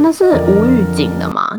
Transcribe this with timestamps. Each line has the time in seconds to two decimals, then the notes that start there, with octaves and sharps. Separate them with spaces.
0.22 D#5
0.32 F2 D3 F3 A#4 D5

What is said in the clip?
那是无预警的吗？